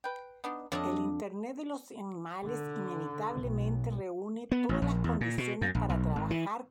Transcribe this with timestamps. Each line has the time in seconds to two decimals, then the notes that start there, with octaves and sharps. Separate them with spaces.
0.04 B4 G5
0.44 B3 D4 D#4
0.72 F2 D4 F4 C#5 D#5
2.45 D3
3.41 B1
4.52 B3
4.69 A1
4.82 A#1
5.04 E2
5.21 A#2
5.38 B2
5.61 F#2
5.75 A#1
5.89 B1
6.16 G#1
6.31 E3